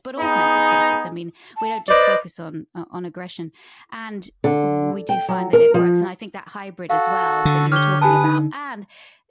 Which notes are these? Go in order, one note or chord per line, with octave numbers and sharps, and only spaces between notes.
B3 D#4 G#4
A5
B4 C5 D5 D#5
D3
G5
F#3
A#4
F3
F#4 A4 F5
D3
G4 C#5 F6 G7
G4 B4 G#5 A5 D#6
D#4